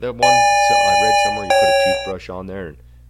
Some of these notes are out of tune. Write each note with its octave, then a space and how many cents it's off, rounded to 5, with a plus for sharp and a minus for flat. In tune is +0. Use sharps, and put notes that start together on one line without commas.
D5 +0 G#5 -35
C#5 -5 G5 +0